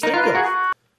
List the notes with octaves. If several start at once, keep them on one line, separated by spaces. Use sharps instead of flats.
D#4 A#4
F4 B4
F4 A#4
F#4 G#4
F#4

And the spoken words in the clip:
think of?